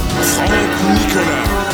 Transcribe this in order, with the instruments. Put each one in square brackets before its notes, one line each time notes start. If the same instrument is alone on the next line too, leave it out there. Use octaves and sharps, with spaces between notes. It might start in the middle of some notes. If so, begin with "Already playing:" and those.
Already playing: [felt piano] F2 G#3
[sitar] G#2 [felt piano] D3
[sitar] G#2 [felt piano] D3
[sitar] G2 [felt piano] D4
[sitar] G#2 [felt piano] G#3
[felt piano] D3 [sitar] G3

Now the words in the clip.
Franck Nicolas.